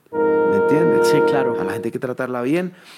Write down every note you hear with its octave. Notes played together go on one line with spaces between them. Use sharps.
F2 G#2 D#4 F4 A#4